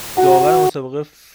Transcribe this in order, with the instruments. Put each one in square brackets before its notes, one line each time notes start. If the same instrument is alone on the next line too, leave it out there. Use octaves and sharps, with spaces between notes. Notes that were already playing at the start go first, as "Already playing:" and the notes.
[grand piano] F#4 F#5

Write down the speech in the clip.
داور مسابقه